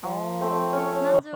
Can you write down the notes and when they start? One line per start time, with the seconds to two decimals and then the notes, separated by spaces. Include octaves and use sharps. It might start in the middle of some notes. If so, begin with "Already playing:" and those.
0.04 F3
0.41 A3 C4
0.73 C#4 A4 C#5